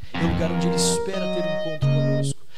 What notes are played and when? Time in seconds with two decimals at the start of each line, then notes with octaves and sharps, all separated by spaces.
0.14 F2 E3 G3 A#3
0.49 G1 A#4
1.14 F#3 D#5
1.82 C#3 A#3 D#5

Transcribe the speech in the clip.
é o lugar onde Ele espera ter um encontro conosco.